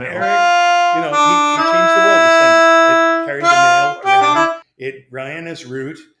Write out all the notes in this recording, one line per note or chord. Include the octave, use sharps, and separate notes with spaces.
F4
D4
E4
F4
G4
D4
E4